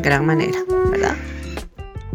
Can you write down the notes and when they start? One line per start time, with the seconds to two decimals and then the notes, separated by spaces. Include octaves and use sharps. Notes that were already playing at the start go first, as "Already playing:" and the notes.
0.18 E4
0.42 F#4
0.67 F#4
0.92 G4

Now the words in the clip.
gran manera, ¿verdad?